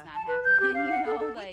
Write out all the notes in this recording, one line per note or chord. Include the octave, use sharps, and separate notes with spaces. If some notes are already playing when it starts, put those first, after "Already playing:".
A5
B4
G6
G4
F5
F#5
A4
A4